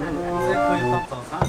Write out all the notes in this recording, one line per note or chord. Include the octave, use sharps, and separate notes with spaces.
F3
B2 C5
D4 F5
B2 A5